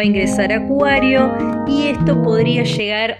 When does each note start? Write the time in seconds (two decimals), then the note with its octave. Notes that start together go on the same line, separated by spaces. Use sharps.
0.04 G#3
0.23 C4
0.80 G#4
0.97 D#5
1.18 A#3
1.40 D#4
1.67 D#4
2.00 E3
2.13 A#3
2.40 C#3